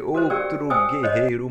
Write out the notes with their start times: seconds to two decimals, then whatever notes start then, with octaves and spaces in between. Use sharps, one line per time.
0.14 F#4 A#4 C5
0.30 C#4 G4 D5 G5 E6
0.70 C5 G5 G#5 D#6 E6
1.03 C5 C#5 D#5